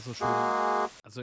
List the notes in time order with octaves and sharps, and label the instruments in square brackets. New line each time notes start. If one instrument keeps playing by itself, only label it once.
[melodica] G#3 A#3 F#4 G#4